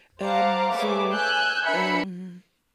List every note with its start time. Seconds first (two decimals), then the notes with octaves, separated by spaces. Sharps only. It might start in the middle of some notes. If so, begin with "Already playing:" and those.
0.24 C5 F5 F#5 A5 A#5 D6
0.72 A3 G#4 B4 C#5 E5 D6
1.11 G#5 E6 F#6 G6
1.65 D4 A#4 B4 E5 B5 C#7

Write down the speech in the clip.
ähm, so, ähm,